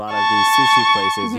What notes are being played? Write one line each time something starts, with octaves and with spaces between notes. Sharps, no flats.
A5 C#6